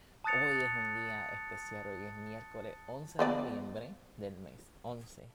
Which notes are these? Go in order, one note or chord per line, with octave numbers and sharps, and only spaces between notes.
A5 D#6 F#6 A6 C#7 F7
F3 B3 D5